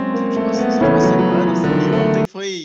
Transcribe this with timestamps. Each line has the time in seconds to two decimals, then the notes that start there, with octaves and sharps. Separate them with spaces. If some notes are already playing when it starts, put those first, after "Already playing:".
Already playing: F#3 G#3 C4 C#4
0.14 A#3
0.36 A3
0.55 A#3
0.59 B3
0.81 C#3 E3 A3 B3 C#4
1.03 F#3
1.19 F#3
1.25 F3
1.47 E3
1.64 D3
1.70 D#3
1.93 A3